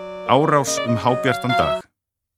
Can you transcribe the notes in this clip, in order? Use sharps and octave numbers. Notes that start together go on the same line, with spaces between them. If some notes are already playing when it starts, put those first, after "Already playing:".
Already playing: F#3 D5
A#3
C#3 D#5
D5
D#5
F#3 D#5
F5
F#3 F5
E5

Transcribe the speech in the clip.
Árás um hábjartan dag.